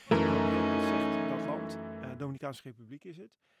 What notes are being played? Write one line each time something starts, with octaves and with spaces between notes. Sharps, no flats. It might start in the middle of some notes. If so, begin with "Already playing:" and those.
F#2 E3 A3 C#4 D#4 A#4